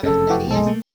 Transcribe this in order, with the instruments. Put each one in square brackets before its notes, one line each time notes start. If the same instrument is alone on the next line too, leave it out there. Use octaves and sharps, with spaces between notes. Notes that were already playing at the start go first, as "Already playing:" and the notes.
[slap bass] F1 F#2 [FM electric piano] C#3 [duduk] A4
[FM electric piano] E3 F#4 G4
[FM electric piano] B1 A4 [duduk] G#3
[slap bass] A3 A#3